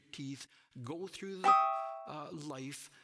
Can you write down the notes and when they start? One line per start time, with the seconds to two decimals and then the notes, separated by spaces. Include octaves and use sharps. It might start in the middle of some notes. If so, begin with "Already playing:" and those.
1.44 E5 G5 C#6 D#6